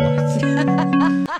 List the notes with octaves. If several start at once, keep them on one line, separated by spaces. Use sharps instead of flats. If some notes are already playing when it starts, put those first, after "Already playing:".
Already playing: D3 A#3 B4 C#5
D3
C#4
F#3
C#4